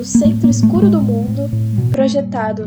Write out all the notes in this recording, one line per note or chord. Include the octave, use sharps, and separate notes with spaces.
A#3
A2 A3
A#3
A2
A3
A2 A3
G#3
A2
A2
A2
B2